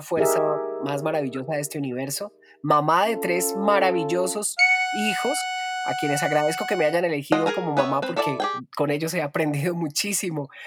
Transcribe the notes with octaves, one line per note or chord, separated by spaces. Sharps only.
D#4 G4 G#4 A#4 E5
C#4 F4 A4
F#5 C#7
G#3 F4 D#5 F#5
G#4 A#4 G#5 A#5
B3 B4 C#5 E5
C4 B4
E4 A4 D5 E5 A5
G4 G#4 G5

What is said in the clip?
fuerza más maravillosa de este universo, mamá de tres maravillosos hijos, a quienes agradezco que me hayan elegido como mamá porque con ellos he aprendido muchísimo